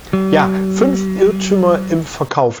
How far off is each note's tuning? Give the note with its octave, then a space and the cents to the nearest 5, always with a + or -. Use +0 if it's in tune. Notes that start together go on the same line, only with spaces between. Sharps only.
G3 -45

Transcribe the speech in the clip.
Ja, fünf Irrtümer im Verkauf.